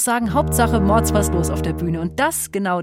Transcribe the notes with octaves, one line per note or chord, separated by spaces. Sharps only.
D#2 D#3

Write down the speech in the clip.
sagen, Hauptsache Mords was los auf der Bühne. Und das, genau